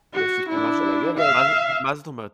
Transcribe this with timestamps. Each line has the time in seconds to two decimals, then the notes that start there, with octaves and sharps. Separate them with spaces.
0.13 F#4
0.49 D4 E4
1.17 E5 F5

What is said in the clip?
יש שיקולים של הילד. מה, מה זאת אומרת?